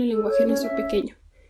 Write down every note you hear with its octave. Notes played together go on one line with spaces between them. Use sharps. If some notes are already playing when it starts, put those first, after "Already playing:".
A4
C#5
C#4
E5